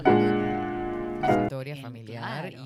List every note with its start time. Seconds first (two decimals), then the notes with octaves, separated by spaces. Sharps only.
0.05 A#2 G#3 D4 F#5
1.23 F#5
1.28 B2 G#3 D#4 F5